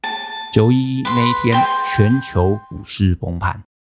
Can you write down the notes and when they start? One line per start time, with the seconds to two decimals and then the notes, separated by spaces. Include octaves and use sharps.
0.04 A5
1.05 B4 C6
1.52 G5 C6